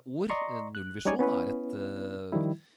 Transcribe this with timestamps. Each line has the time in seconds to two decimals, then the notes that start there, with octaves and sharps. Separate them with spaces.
0.30 D5 D#5 A#5 C6 C#6
0.75 F#6
1.05 G3 C#4 D#4 C#5 D5 G#5
1.19 B3 C#4 E4 B4
2.32 D#3 F3 G3 E4